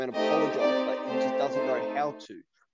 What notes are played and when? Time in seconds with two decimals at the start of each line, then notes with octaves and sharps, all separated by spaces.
0.14 A3 C4 D#4 G4 D#5
0.60 C4 D#4 G4 D5
1.06 A3 C4 G4 C5
1.53 A3 D#4 A4 C5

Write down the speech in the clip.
and apologize, but he just doesn't know how to."